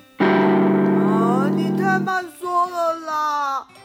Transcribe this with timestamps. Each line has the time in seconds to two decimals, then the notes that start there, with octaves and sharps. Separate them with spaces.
0.20 D3 G3 A#3 E4 F#4 G4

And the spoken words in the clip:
啊，你太慢说了啦！